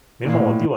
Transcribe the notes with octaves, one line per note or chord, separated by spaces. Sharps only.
A#2
A2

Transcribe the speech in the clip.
mismo motivo.